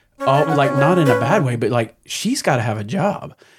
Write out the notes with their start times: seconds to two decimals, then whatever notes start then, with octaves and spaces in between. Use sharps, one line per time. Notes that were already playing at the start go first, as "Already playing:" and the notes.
0.20 C#4 C#5
0.34 D5
0.49 F#5
0.64 D5
0.77 C#5
1.06 B4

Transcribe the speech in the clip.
all Mm-hmm. like not in a bad way but like she's got to have a job